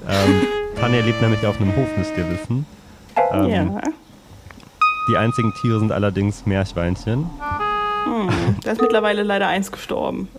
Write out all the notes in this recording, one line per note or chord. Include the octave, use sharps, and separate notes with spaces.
G#4
A2 D5
D#4
B4 C5 E5 F5 G#5 A5
D#6
D4
G#4
A4 A#4 F#5 D#6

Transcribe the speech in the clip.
ähm, Tanja lebt nämlich auf einem Hof, müsst ihr wissen. Ähm, ja. Die einzigen Tiere sind allerdings Meerschweinchen. Hm. Da ist mittlerweile leider eins gestorben.